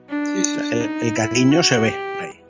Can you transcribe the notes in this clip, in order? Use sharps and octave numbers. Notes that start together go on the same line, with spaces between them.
D4
D#4
E4
F#4
G4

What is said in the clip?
Sí, sí, sí. El, el cariño se ve, Rey.